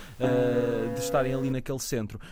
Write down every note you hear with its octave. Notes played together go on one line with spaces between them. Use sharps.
C#3 B4
B3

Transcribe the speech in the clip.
ah, de estarem ali naquele centro.